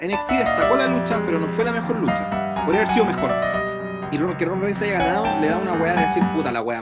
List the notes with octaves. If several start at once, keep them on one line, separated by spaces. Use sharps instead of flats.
D4 A5 B5
E5 F#5
A#2
D#5 F5
G3 D5 E5
F2
G#3
F2
A#3
D#2
G2 D#5 F5
G2 E5 F#5
F#2 G#5 A#5
G5 A5
F#2
F#5 G#5
B2
E5 F#5
B2 D5 E5
D#5
G3 D#5
F#2
C#2
C#2
F2
F2
C#4 F#5 G#5
G#2 G5 A5
A3
E2
G2 F#5 G#5
G2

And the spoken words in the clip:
NXT destacó la lucha, pero no fue la mejor lucha. Podría haber sido mejor. Y que Roman Reigns haya ganado le da una wea de decir puta la wea